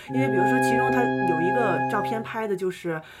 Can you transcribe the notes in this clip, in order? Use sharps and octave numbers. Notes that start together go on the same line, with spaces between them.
C3 G#5